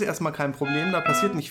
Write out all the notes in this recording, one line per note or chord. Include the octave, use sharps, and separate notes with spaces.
F5 G#5
B3 E5